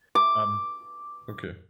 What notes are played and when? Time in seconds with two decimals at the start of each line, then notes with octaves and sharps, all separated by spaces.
0.15 D6